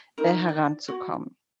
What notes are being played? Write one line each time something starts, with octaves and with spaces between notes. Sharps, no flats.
D#4 A#4
D5
F#4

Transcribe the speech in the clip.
äh, heranzukommen.